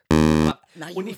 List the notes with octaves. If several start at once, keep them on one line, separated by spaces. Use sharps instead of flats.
D#2